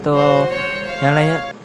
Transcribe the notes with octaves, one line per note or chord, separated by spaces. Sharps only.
F#4 C5
C5 C#5
C#5 F5